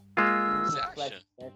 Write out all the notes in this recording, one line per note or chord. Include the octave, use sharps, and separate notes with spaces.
G#3 A#3 F4 E6